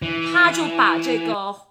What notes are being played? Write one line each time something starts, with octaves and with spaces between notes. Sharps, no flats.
E3